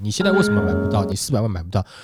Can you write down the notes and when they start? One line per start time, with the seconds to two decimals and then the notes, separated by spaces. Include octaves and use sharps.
0.21 G#3 F6
0.57 F#2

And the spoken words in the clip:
你现在为什么买不到？你四百万买不到，